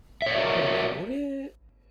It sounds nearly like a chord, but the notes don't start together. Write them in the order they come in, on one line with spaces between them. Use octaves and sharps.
E5 C#5 D5 F#4 A#4